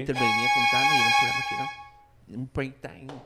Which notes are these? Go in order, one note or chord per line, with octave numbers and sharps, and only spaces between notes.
G#5 C#6